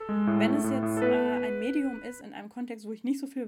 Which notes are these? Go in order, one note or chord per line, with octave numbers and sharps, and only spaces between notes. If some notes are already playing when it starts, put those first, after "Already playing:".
Already playing: A4
G#3
A2
A3
A2
A2
A4
B3 B4